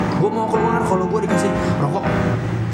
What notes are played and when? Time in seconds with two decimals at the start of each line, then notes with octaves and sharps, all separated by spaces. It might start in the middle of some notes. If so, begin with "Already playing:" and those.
Already playing: A2 F#3 B3 D4
0.54 E2 C3 F3 A3
1.28 G#2 F3 G#3 C4
2.03 E2 B2 G3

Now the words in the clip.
gue mau keluar kalau gue dikasih rokok